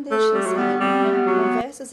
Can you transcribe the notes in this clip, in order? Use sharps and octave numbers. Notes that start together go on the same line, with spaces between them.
A3
G3 A3
F#3
G3 B3
G3 C4
A3
B3
F#3
B3